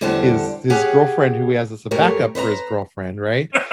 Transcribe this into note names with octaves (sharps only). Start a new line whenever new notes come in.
E2 D3 G3 C5 F#5 A5
G4 G#4 C#5 F5 F#5
F#2 A3 G4 A#4 C#5
B4 C5 D#5 A#5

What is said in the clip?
his his girlfriend who he has as a backup for his girlfriend, right?